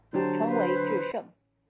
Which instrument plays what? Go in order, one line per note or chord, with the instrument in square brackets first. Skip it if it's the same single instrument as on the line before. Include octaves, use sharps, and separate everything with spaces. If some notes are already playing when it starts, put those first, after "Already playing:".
[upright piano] D3 F#3 G4 [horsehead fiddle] C5 A5
[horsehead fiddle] B4 C5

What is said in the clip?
成为至圣。